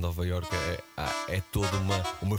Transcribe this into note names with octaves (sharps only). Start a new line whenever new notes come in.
D#4
D4 E4
D4 E4
C#4 D#4
C4 D4
D#4 F4
E4 F#4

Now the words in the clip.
Nova York, é, é, toda uma, uma